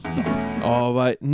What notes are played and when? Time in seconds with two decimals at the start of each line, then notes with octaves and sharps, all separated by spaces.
0.05 E2
0.26 B2 A3 C#4